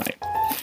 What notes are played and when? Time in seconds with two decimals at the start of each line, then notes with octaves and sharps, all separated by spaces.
0.22 G#5
0.35 A5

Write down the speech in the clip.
night.